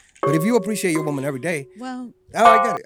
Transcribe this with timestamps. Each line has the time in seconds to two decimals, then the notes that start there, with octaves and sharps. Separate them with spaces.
0.23 G4 C#5
0.95 F#4
2.45 C5 F5 G5 A5 C6 D6